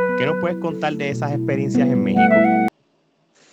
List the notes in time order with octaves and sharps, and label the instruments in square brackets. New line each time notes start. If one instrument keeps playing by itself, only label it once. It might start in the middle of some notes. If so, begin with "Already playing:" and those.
Already playing: [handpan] F#3 [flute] B4
[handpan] B3
F#3
E4
A4
A3
B2
E4
G3
B3
G3
[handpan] A3 [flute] F#5
[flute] E5
[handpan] E4
[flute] F#5